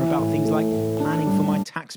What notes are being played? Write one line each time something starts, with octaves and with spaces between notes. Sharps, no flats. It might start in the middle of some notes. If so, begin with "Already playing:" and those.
Already playing: E3
A2
A3
A2
D4
G3